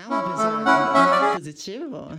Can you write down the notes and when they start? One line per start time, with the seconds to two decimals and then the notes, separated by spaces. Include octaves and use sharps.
0.09 C#4 E4
0.37 A3 A4
0.66 C#4 E4 F#5
0.94 C#4 E5
1.12 D5
1.22 G#4